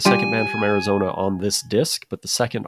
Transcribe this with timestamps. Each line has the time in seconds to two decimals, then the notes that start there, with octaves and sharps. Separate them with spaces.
0.05 G3 F4 G4 G#5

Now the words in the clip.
second band from Arizona on this disc, but the second